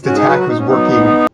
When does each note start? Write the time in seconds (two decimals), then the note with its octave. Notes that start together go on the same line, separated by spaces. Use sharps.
0.05 G#2 C#4 F#4
0.16 D#4 G#4
0.27 F#3 F#4 B4
0.38 F#4
0.48 G#2 D#4
0.58 C#4
0.67 F#3 B3 D#4
0.92 G#2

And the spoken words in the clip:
to Thach, who's working